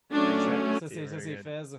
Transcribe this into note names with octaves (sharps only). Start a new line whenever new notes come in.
F#3 A3 C#4 D4